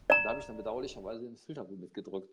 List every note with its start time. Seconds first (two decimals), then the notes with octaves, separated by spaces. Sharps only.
0.10 D5 A#5